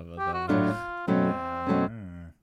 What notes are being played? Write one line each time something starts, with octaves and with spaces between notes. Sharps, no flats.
G4
F#4
A2 F#3 A3 D4 F4
B2 F#3 A3 C4 C#4
B2 F#3 A3 C#4